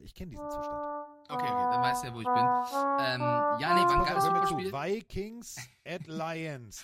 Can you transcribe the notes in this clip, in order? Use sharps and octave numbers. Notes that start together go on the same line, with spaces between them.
D4
B3
B3
C#4
D4
F4
G4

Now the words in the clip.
Ich kenne diesen Zustand. Okay, okay, dann weißt du ja, wo ich bin. Ähm, ja, nee, Jetzt war ein geiles. Footballspiel. Vikings at Lions.